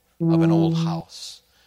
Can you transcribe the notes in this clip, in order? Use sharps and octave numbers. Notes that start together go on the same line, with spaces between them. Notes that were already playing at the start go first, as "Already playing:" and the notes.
E3